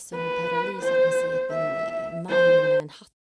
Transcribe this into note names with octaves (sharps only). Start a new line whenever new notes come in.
B4
C5
E5
C5